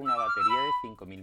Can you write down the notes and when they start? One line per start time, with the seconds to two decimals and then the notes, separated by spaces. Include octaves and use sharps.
0.06 E6
0.17 D6
0.28 F6
0.39 E6
0.49 B5